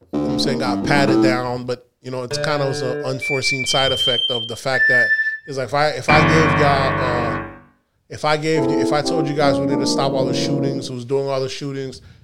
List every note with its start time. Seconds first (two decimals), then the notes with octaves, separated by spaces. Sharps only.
0.13 D2
0.28 D2
0.44 D#2
0.65 G2
0.82 D1
0.95 G2
1.07 A2
2.31 D3
3.22 D7
3.66 G7
4.74 A6
6.09 G1 E2 D7
8.55 B3 C4 E4 G#4 A4
9.03 C4 E4 G4
9.39 F2 G#2 F3 C#4
9.68 D#3 F3 G#3 A#3 D4
10.01 D#2 A2 C#3 E3 F3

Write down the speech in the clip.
I'm saying got patted down, but you know, it's kind of an unforeseen side effect of the fact that he's like if I if I gave y'all uh if I gave you if I told you guys we need to stop all the shootings, who's doing all the shootings,